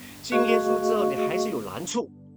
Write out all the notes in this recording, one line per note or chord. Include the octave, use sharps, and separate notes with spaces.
A3 F#4 G#4 D#5 F5 C#6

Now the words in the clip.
信耶稣之后，你还是有难处。